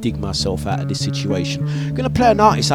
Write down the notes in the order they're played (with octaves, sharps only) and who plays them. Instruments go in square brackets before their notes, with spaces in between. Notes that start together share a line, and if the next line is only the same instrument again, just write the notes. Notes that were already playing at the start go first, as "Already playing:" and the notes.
Already playing: [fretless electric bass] A3
D2
D2
C#3
C#3
D3 C#4
D3
C#4
D2
D2 C#4
A3
D3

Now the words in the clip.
dig myself out of this situation. I'm gonna play an artist I